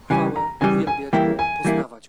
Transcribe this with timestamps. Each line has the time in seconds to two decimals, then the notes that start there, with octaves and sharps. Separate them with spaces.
0.10 C#3 E3 G3 G#5
0.36 A#5
0.61 C#3 E3 G3 G#5
0.87 G#5
1.13 E3 G3 A#3 E4 G5
1.39 G#5
1.65 E3 G3 A#3 E4